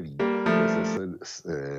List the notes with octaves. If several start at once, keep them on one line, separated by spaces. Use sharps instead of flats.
G3 A#3
F3 A3